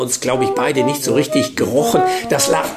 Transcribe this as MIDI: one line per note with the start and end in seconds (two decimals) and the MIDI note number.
0.35 0.52 67
0.54 0.66 71
0.74 0.94 62
0.99 1.23 48
1.31 1.44 75
1.51 1.67 42
1.77 1.90 58
1.93 2.17 66
2.19 2.29 58
2.32 2.62 61